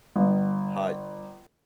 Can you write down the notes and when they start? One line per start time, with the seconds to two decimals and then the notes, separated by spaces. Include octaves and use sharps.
0.16 G1